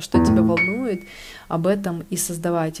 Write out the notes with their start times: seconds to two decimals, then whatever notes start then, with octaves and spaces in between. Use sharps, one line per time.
0.14 E2
0.27 A2
0.57 C#7